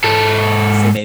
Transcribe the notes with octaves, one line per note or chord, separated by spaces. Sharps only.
G#2 A4